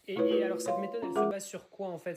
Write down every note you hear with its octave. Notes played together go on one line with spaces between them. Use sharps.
A3 E4 F4 B4 C#5
A3 F4 F#4 A#4 B4
C#5 F5 C6
C#4 F4
G#3 G#4 A#4 E5 F#5 D6